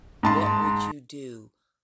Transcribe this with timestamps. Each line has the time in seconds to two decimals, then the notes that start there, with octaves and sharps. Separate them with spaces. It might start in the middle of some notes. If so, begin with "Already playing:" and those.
0.23 G#2 A5 C6